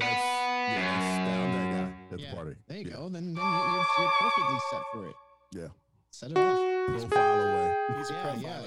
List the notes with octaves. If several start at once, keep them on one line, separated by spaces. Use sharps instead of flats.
B4 F#5
F#2
C#5 A5 C#6 D6
F#4
G#4 G5